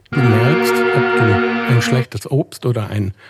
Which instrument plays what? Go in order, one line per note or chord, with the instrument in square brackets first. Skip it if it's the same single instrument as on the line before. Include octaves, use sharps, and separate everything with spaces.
[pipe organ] A#2 B3 [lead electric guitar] A#3 [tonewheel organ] F#4 A#4 F5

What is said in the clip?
Du merkst, ob du ein schlechtes Obst oder ein